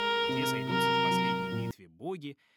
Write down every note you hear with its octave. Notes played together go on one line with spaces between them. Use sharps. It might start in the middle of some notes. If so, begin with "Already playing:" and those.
Already playing: G#3 A#4
C3
F#3 A#4
F#3
A#2